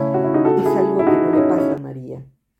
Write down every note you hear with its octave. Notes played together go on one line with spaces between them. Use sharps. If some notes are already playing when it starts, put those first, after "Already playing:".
Already playing: C#3 A3 C#4 E4
F#4
E4
D#4 F#4
F#4 A4
A4
E4 G#4
E4
D#4 F#4
D#4
C#4 E4
C#4